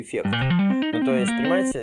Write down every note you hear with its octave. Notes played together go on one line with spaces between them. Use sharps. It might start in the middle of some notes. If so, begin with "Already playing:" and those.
G2
A#2
C3
F3
G3
C4
D#4
D#4
C4
A#3
G3
A#3
C4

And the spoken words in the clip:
эффект. Ну, то есть, понимаете,